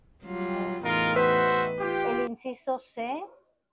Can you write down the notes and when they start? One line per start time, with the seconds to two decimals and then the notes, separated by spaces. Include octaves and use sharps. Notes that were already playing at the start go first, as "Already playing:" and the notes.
0.25 F#3 G3 F4
0.84 E2 A2 D#4 F4 A#4
1.16 F#4 B4 C5 E5
1.79 F4 G4